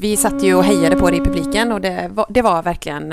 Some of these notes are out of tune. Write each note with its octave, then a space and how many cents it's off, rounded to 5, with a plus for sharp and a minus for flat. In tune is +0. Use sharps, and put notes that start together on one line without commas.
C#4 +5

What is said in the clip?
Vi satt ju och hejade på dig i publiken och det var, det var verkligen